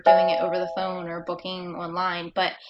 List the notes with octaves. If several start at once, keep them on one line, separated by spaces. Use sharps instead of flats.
C5 E5 G#5